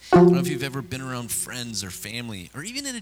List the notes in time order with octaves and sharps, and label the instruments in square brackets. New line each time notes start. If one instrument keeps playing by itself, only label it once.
[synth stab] F3 F4 F#4